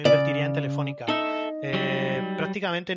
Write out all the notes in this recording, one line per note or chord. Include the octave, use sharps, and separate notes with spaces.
C#3 D5
D#4 A4 E5
F#3 G3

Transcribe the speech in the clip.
invertiría en Telefónica. Eh, prácticamente